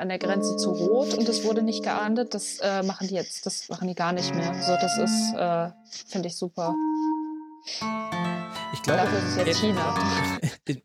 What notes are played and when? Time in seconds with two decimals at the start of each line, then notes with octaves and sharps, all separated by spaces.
0.20 G#3 D4 A4 C5 D#5 C#6
4.15 C#3 F#3
4.60 F5
4.92 A3
6.66 D#4
7.81 A3
8.12 F3
8.24 E5
8.55 B5
8.88 B2
9.05 G2
9.39 D#5
9.54 B5
9.76 A#3
9.96 F#2
10.17 A4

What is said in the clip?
an der Grenze zu rot und es wurde nicht geahndet. Das äh, machen die jetzt, das machen die gar nicht mehr. Also das ist, äh, finde ich super. Ich glaube, Dafür ist es jetzt China. Gesagt,